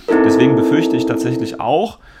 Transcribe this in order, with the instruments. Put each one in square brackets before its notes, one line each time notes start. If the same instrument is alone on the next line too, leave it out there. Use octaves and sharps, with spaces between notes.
[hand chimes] C4 D#4 E4 A4 A#4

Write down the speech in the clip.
Deswegen befürchte ich tatsächlich auch,